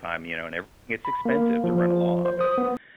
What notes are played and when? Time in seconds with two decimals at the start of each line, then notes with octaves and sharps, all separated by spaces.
1.05 B5
1.25 A#3
1.64 F3
2.25 C5
2.41 D#6
2.58 B3